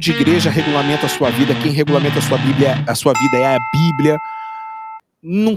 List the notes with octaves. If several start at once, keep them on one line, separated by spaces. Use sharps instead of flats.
A#3
F2 G#2
F#4 A4
B2 A#3
E3
A#2 D3
A5 E6 C7 E7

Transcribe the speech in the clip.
de igreja regulamenta a sua vida, quem regulamenta a sua Bíblia, a sua vida é a Bíblia não